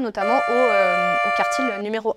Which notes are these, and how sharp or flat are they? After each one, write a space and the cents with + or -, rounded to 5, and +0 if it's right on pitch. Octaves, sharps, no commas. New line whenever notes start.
D5 +5 F5 +0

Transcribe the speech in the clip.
notamment au, euh, quartile numéro